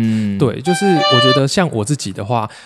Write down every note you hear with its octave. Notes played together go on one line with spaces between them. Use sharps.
G5
D5